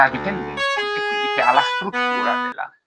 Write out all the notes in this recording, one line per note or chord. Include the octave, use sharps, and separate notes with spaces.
D2
C#5
G#4
E5
B4
B3